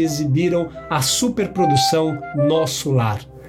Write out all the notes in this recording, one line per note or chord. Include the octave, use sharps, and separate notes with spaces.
F5
E5
F5
E5
F5
G5
F5
F5
D5
C5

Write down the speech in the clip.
exibiram a superprodução Nosso Lar.